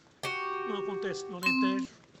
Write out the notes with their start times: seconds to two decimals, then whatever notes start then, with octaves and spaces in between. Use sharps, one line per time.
0.23 F#4 G4
1.43 C4 C6